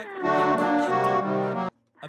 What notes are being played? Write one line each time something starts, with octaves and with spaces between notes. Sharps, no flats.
D3 F#3 A3 D4 F#4
F#3 A#3 D4
C3 G3 A#3 F#4
C3 D#3 G3
F#3 A#3